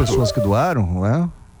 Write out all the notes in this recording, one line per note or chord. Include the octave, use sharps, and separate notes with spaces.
E5
G4
D#5
D5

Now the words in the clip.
pessoas que doaram, não é?